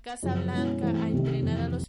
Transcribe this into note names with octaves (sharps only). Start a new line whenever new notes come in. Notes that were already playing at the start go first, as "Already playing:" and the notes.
F#2 C#3 F3
B2 G#3 C#4 E4
G2 E3 A3 C4
C2 C3 D#3
F2 C3 E3